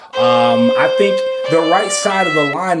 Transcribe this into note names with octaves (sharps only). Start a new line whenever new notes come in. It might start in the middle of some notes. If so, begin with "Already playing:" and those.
C5
D5
E5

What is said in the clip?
Um, I think the right side of the line.